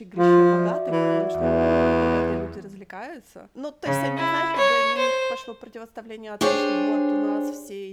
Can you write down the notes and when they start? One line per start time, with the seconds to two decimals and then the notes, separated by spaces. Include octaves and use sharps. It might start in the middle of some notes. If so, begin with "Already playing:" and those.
0.17 F3 F4
0.57 F#4 D5 E5
0.90 E3
1.37 E2
3.85 C#3
4.18 E4
4.57 C#5
5.00 C5
6.41 D4 G4 G#4 C5 C#5